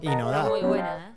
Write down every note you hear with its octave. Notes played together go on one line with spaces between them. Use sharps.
A#4 D#5 F#5 A5 A#5
G#4 E5
A4 C#5
F#3 B3 C#4 D4 G4
C5 D#5 F5 G5 A5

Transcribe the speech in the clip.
Y no da. muy buena, ¿eh?